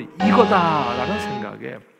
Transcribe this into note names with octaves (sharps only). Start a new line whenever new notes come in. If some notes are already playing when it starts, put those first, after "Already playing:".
G2 G#3 G#4 A#4 C5 C#5 F#5